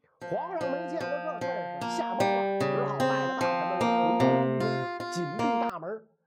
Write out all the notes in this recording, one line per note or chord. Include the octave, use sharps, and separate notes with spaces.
F3
F3
F3
F3
A#3
G3
C#3
C4
F3
A#3
C3
F4
F4
A#3